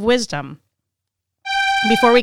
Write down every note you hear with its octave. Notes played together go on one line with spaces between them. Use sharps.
G5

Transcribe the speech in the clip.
wisdom. Before we